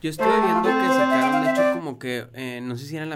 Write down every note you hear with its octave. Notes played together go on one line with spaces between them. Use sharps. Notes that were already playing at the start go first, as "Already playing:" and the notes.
A3 C5
A4
A#4
G4
F4
C4 A4
C5
D5
E5
G5
F5
E5
D5